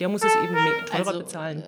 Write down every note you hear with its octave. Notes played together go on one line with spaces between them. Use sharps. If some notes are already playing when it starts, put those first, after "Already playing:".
A4
A#4